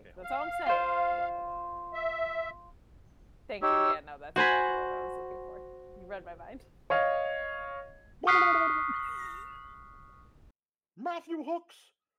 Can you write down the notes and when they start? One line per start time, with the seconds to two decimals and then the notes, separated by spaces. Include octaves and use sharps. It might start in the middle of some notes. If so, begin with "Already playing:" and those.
0.23 F5
0.66 F4 C5
1.94 E5
3.62 D#4 G4 C#5 E6
4.36 F#4 C5 G#5 B5
6.90 C#5 D#5 F5
8.27 C#6 D#6 F6 F#6 B6 C7